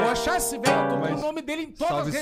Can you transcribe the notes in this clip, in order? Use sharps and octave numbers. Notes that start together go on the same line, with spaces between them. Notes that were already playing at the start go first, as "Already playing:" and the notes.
Already playing: A#3 E4 G4 A#4
C#3 G3 C#4 G4 B4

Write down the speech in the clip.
vou achar esse velho, eu toquei Mas o nome dele em todas salve, as redes